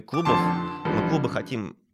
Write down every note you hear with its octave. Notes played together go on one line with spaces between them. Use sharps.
D6
F1 F2 D3 F3 A5 C6
A1 G2 F3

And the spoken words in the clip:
клубов, мы клубы хотим